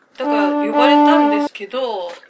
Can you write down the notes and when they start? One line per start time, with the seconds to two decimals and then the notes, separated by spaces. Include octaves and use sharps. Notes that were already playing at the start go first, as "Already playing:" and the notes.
0.24 D4
0.73 D4